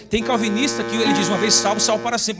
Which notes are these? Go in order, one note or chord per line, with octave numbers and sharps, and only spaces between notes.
A#2
C#4